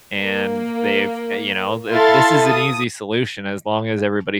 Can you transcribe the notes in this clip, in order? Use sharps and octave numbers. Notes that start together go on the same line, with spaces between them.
A#3
E4 A4 F5 C6 A6
D#6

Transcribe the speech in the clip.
And they've, eh, you know, th- this is an easy solution as long as everybody